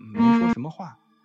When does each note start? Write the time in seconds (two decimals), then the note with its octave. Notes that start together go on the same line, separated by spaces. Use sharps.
0.17 A#3